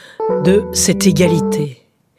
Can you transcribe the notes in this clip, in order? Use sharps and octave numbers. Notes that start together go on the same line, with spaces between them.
A4
F#3 B4
E2
F#3
D2
G3
F#2
G3 A4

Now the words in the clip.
de cette égalité.